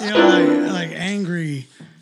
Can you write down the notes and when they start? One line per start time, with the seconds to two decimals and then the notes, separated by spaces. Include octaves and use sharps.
0.15 C4 D4 E4 F4 A#4 B4